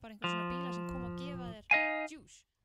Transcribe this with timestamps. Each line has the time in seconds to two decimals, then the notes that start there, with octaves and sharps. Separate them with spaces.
0.24 F3
1.71 D#4 D#5 F5 G#5